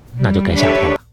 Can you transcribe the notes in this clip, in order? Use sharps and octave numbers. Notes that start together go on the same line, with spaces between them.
G3
D4 G4 A4 B4 C#5 E5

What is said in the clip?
那就该下坡了。